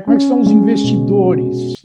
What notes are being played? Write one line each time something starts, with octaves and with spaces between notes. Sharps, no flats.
C#4
G#3
B2
F#4